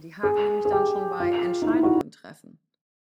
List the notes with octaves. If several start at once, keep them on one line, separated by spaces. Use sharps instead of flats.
G#4
G#4
G4
F4
D#4
E4
F#4